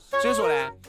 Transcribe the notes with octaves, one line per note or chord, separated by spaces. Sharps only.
C#5
A#4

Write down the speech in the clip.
所以说呢，